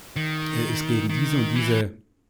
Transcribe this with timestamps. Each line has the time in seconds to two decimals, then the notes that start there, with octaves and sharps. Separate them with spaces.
0.16 D#3
1.10 D#3
1.55 E3